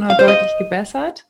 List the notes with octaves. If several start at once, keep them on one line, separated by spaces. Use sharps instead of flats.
F5
C5
D#5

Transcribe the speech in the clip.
oder deutlich gebessert?